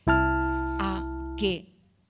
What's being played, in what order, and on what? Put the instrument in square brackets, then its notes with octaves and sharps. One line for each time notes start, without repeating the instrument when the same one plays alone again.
[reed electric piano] C2 E4 A5 F6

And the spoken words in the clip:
a que